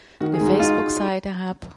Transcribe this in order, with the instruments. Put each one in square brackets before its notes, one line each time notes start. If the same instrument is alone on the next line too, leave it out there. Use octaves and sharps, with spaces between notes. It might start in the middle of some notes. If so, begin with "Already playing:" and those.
[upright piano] D#3 [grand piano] F#4
[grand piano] G#4
[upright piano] G#2
[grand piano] F#4
[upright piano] D#4 [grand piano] F4
[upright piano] D#4